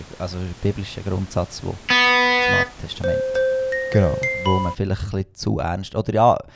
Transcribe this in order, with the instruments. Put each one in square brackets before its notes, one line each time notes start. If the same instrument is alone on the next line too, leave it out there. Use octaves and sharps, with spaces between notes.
[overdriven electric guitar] B3
[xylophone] C5
C5
A#6
C5
C7
B5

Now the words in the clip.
Also ein biblischer Grundsatz wo, aus dem Alten Testament, genau. wo man vielleicht ein bisschen zu ernst oder ja,